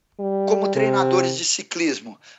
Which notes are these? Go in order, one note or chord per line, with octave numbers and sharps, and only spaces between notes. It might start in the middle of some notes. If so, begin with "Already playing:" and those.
G3
C3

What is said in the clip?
como treinadores de ciclismo.